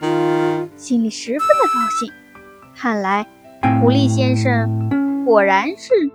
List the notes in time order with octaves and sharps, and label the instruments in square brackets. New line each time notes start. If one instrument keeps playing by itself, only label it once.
[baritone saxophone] D#3 [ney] F4
[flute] E6
[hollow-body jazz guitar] A2 C4 F5 G5 G#5
C#4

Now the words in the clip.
心里十分的高兴。看来狐狸先生果然是